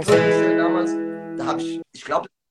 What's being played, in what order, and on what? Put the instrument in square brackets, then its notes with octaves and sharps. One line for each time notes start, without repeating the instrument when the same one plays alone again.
[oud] E3 G#3